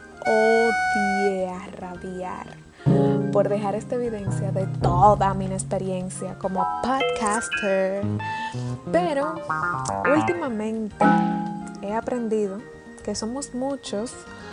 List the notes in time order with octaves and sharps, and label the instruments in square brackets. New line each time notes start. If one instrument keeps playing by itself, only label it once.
[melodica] F#5
[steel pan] C#3 E3 G3 C#4
[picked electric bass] B2 D3 D#3
[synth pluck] G1 C2 F#3 [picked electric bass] C#3
[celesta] F#5 G#5 B5 E6
B4 F5 E6 C7 E7 G7
F6 G6
F6 G6 G#6 D#7 E7 F#7
[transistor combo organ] G#2
A5
B2
F3
[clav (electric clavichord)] F3
D5
D#3
F3
C3
G2
F3
A2
C5
[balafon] F3 G#3 E4 [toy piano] C#4 G#5